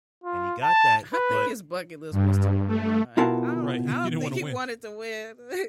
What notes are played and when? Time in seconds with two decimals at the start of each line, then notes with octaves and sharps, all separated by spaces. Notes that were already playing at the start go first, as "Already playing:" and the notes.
0.24 F4
0.63 A5
1.14 B4
2.11 G2
2.67 A3
3.17 B2 E4 F4 A#4 F#5 A5